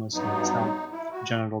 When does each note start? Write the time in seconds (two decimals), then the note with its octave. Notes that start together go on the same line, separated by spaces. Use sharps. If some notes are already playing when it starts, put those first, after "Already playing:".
0.14 G2 F#3 B3 D#4
0.91 E4
1.12 F#4